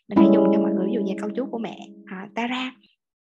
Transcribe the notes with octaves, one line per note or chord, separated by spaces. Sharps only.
G3 G#3 C#4 E4